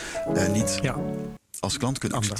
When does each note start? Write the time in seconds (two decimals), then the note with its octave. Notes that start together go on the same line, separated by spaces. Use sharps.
0.15 E5
0.26 C#3 E3 G#3
0.37 D5
0.60 G2 C#5
0.95 D3 F#3 A3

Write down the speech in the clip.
eh, niet Ja, als klant kunnen Anders.